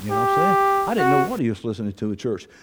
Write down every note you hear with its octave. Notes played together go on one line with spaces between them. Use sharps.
G4
F#4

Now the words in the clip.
You know what I'm saying? I didn't know what he was listening to at church.